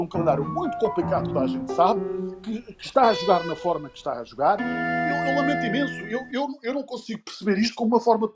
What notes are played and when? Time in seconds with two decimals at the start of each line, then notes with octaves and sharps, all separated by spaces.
0.15 D#2
0.44 C#6
0.64 F5
0.85 B5
1.02 E2
1.16 A#1
1.38 C4
1.69 G4
1.95 F#3
3.04 B4
4.58 E2 B3 F5 A6